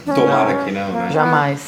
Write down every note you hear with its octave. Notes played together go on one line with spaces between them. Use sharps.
D4
C#4
A#3
C#4
B3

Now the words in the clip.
Tomara não. que não, né? Jamais.